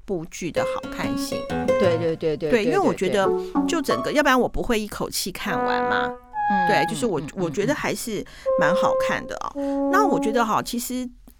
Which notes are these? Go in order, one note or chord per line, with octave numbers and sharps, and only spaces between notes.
C5
C#4
C#4
C#5
E2
C5
A#2
F#3 F#4 A4
F#3 C#4 D4
D5 E5 C#6
B3
G#5
C5
C#4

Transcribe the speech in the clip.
部剧的好看性，对对对对对，因为我觉得就整个，要不然我不会一口气看完嘛。嗯，对，就是我我觉得还是蛮好看的哦。那我觉得哈，其实